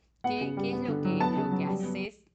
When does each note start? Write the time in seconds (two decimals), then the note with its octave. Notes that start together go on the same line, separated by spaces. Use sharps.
0.24 B3 F#5
0.41 C#3
0.57 G3
0.73 B3
0.88 D3
1.05 F#3
1.20 B3 A5
1.36 C#3
1.52 F#3
1.68 G3
1.83 B3